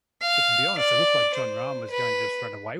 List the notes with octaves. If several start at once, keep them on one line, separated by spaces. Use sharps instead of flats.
F5
D5
C5
B4